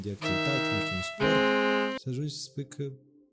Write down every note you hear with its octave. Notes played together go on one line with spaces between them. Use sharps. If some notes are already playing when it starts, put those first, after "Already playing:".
D#3 E5
G#3 C4